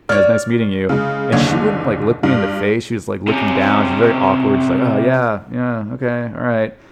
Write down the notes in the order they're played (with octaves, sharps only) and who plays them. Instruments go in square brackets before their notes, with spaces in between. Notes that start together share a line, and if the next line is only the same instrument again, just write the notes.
[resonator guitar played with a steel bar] C#5 D5 [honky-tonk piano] F6
[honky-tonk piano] C#3 G#3
[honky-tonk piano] F#1 D#2 D3 [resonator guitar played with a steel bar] C#5
[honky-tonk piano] G2
[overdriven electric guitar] C3 C#4